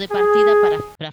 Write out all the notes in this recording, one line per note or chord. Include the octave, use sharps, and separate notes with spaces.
G#4